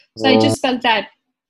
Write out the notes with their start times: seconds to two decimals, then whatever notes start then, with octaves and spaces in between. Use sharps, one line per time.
0.19 A2